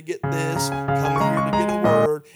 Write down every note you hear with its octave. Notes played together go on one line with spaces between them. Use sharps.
C#3
C#3 A#5
G#5
C#3 F5
G#5
C#6
G#3 A#5
C#6
G#3 A#5
G#5
A#2 D#5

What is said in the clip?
get this, come here to get a word.